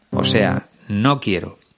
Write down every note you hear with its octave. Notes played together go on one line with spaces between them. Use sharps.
G2 C3